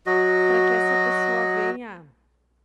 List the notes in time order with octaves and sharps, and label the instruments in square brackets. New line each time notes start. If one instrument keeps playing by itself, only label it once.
[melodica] F#3 F#4 D#5